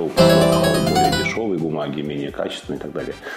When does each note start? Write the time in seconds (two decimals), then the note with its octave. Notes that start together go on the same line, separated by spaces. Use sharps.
0.17 E3 G3 C4 C5
0.29 C#5
0.41 D5
0.52 D#5
0.64 C#5
0.74 D#5
0.87 F5
0.96 F#5
1.04 F5
1.12 B4